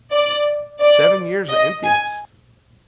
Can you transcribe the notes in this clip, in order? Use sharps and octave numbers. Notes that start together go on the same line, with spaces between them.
D5
D5
D#5
G#5